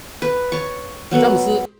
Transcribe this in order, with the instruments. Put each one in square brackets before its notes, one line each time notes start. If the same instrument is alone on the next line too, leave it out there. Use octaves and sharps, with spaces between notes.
[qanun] B4
C#5 A5 C#6
F#3 B3 A4 F#5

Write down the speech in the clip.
詹姆斯